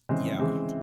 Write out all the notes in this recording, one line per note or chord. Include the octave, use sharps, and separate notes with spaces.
C#3 E3 G#3 C4
C#3 E3 G#3 C4